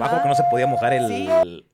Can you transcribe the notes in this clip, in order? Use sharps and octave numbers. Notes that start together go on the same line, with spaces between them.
F5
E5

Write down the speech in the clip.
abajo, porque no se podía mojar el, Sí.